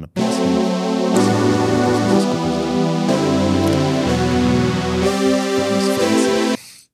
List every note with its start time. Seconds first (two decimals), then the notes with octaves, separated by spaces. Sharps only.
0.17 F#3 A3 C4
1.14 A2 G3 B3 D4 F#4
2.10 E3 G3 B3
3.08 F#2 D3 G3 C4 E4
4.05 E2 B2 F#3 B3 F#4
5.02 G3 C4 G4 D5
5.99 A3 C4 E4 G4 B4